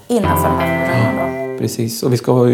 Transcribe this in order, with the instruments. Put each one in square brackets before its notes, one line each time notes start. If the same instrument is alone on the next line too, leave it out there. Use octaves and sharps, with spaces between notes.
[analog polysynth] F2 [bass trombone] C3 [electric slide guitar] D#3 D4 G4 [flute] B5
[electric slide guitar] G4 C5 [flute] E5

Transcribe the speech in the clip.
innanför de här murarna. Då. Precis, och vi ska